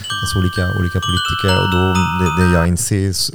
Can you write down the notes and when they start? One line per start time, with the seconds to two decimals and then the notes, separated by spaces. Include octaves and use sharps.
0.04 F#7
0.10 D6 G6 G7
0.56 G6
1.02 D6 F#7
1.09 G7
1.17 F#6 F#7
1.25 E6 E7
1.48 A#5 F#6 F#7
1.72 E6 E7
1.95 A#5 D#6 D#7
2.26 D#6 D#7
2.41 G6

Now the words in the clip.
Alltså olika, olika politiker. Och då, det, det, jag inser